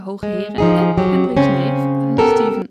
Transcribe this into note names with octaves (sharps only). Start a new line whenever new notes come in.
G#3
F3 D#4 G#4
F#3 G4
C#3 C4 C#4
B3 G4 A4 A#4